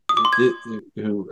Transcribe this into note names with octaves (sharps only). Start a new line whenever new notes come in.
D#6
D6
C6
G#6